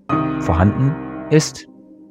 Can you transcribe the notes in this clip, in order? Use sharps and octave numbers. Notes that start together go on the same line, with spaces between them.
C2 C3 D#3 D#6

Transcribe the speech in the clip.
vorhanden ist,